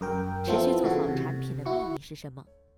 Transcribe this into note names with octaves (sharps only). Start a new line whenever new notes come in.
F#2 A#4 G5
F3 B3 C4 E4 F4 A4
C#3 E3 F#4 A4
C3
E4 F#4 C#6